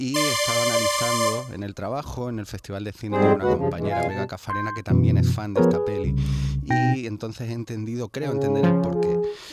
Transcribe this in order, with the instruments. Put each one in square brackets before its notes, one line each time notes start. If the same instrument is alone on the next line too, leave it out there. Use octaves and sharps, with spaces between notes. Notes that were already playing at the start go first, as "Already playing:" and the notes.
[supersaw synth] D5 C6
[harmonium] F2 G#2 G3 C4 G#4 C5
D#2 C#3 G#3 F#4 B4 F#5
G2 C#3 F3
B2 E3 G#3
E2 B2 F4 F5 G#5
G2 B2 A5
[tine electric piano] C6 G6
F#2 B2 E3
F3 B3 G#4 A#4 B4 C#5
G#4 B4
C2 C#3
B2 D#4 G5 A#6
[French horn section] C#3
[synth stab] F3
[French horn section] G#4